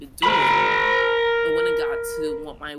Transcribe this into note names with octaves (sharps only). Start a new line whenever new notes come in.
A#4 B5